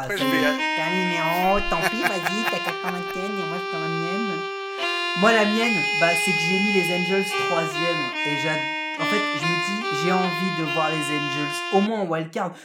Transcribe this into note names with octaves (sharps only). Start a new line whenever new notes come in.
C4
D#4
F4
F4
G4
F4
G#4
G4
F4
D#4
D4
F4
G4
F4
F4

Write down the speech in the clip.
après je vais. T'as un numéro, tant pis, vas-y, t'as qu'à prendre la tienne et moi je prends la mienne. Moi la mienne, bah c'est que j'ai mis les Angels troisième et j'ad... En fait, je me dis, j'ai envie de voir les Angels au moins en wildcard.